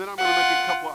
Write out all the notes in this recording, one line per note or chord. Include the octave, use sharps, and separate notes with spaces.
F4 F#5